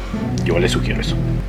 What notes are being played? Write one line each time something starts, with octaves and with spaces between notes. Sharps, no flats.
A3
B1 B2 B3
F#3
A3
B3
A3
E1 E2 B2 E3
E3